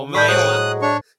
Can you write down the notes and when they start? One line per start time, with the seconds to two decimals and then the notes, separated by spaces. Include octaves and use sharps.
0.15 A2 G3 A5 B5 G6
0.29 A2 F#3 G#3 C5 C#5 D#6 F#6
0.82 D4 C#5 C#6